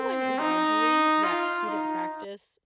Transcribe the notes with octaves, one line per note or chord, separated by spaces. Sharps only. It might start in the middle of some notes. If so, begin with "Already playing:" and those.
Already playing: C4
D#4
F4
D#4